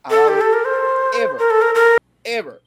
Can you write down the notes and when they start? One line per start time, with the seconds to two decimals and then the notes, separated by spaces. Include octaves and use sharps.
0.10 A4
0.28 G4
0.41 A4
0.53 A#4
0.65 C5
1.39 A#4
1.50 A4
1.62 A#4
1.75 A#4